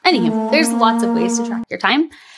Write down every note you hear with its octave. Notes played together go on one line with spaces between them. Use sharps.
A#3
A#3
A3
A#3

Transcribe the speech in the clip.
Anywho, there's lots of ways to track your time.